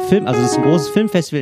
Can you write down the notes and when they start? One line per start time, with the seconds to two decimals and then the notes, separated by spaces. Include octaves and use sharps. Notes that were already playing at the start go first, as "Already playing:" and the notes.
Already playing: F#4
0.33 G#4
0.42 F#4
0.52 D#4
0.63 G#4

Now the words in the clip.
Film. Also das ist ein großes Filmfestival